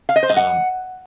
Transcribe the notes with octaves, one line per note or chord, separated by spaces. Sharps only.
F5
D#5
C5
D#5
F#5